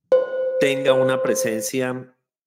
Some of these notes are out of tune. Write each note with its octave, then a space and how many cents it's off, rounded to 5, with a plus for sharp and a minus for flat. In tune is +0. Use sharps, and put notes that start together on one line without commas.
C5 -15
C5 -5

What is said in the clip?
tenga una presencia